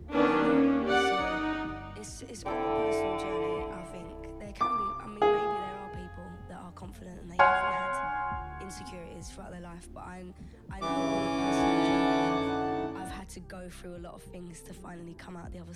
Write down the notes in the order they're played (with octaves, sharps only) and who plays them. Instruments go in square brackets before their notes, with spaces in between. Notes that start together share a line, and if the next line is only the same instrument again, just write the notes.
[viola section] D#3 B3 C#4 D4
A#3 C#4
G4 D5 F#5
D#4
[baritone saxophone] D3 [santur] E4 A4 G5
[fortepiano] D6
G#4
[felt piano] C#5 F#5 G#5 C6 F6
[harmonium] G2 C#3 E5 [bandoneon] E3 D6 [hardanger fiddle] C#4
[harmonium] D3 D#4 E4 [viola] F#5 A5